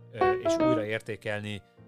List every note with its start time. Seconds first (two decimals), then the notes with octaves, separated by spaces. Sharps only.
0.21 F#4
0.45 E4
0.60 D#4